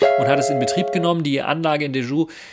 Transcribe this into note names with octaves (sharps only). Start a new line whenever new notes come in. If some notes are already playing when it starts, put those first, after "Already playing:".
G#4 C#5 E5 F5